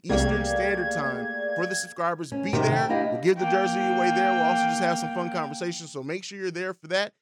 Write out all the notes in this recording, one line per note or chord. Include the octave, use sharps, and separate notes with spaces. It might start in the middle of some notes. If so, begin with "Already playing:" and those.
C2 A3 A#3 G4 G#4 D5 F5 G#6
C#4
C3 D#3 G4
G5
D4 E4 G4 D#5 F5
A#3 G5